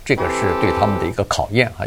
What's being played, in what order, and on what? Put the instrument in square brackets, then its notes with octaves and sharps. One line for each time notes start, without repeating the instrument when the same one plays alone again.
[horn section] E3 C4 G4 A4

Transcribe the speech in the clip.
这个是对他们的一个考验啊！